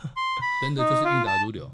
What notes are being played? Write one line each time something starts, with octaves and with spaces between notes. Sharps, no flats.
C6
B5
D#4
F4
A5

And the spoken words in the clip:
真的就是应答如流。